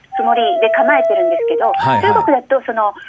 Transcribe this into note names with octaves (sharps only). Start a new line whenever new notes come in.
G5
F5
E5
A#4
G5
A#5
A#5
A5